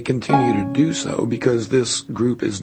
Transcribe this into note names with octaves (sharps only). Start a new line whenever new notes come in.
C#4 G#5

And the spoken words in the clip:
continue to do so because this group is